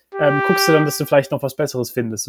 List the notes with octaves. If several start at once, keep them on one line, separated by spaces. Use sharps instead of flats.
G4